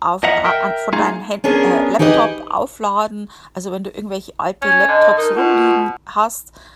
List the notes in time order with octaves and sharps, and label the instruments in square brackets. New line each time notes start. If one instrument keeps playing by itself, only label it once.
[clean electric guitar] E2 F3 D#5 E5 F#5 A#5
A#4 E5 G5
A3 A#3 D#4 F4 G#4
[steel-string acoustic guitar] B3 C#4 D4 G#4 A#4
D#4 G4 G#4 B4 C5 D#5
[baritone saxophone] C#4
[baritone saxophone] D3 [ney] D#5
[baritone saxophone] D#4 [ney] A#4
[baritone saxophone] B2 [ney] F4